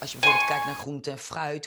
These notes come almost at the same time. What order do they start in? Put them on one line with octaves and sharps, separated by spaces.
G#5 C6 C#6